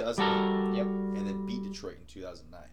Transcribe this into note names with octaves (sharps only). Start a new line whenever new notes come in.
G3 F#4 A4 A#4